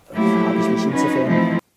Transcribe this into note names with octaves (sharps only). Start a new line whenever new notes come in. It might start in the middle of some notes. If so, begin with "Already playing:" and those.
F3 F#3 A3 A#3 E4 G4
C#4 D#4 F#4 B4
E3 F3 A3 C4 D#4 E4